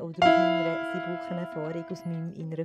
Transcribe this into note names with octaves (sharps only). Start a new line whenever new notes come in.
E4 F5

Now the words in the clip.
oder aus meiner sieben Wochen Erfahrung aus meinem inneren